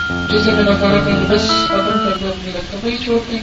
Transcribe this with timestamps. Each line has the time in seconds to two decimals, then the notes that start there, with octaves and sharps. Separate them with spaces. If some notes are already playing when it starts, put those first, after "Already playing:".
Already playing: F6
0.10 F2
0.30 F2
0.50 F2
0.70 F2
0.90 D3
1.10 F2
1.30 A3
1.49 E4 E6
1.70 E4
1.90 A3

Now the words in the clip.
جس دن اللہ تعالیٰ کہیں گے، بس ختم کر دو اپنی رکھتا وہی چھوڑ دیں